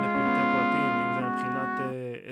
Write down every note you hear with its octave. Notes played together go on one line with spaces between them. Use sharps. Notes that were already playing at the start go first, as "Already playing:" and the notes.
Already playing: G#3 F4
C#4
B3
B3
F#4